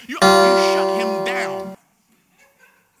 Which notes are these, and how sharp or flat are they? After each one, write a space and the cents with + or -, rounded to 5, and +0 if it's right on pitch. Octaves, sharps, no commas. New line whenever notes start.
G3 -30 F4 -10